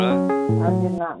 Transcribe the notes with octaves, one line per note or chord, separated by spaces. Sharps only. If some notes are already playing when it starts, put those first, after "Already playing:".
Already playing: F#3
C#4
G#4
A2
F#3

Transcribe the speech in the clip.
that? I did not